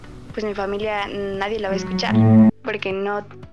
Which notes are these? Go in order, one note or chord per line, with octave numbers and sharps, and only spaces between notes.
F#3
A2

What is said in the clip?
pues mi familia nadie la va a escuchar, porque no,